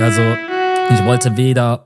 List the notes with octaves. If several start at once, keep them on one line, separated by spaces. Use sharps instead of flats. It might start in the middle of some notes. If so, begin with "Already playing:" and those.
Already playing: E4
F#4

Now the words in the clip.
Also ich wollte weder